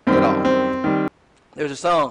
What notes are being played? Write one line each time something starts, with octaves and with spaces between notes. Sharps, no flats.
F#2 D#3 G3 C4
C4
D#3 G3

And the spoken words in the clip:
at all. There's a song.